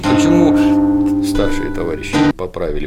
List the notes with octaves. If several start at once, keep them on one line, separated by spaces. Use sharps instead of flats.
G2 C4 D#4
B4
D3 D4 D#4 B4 G5 A#5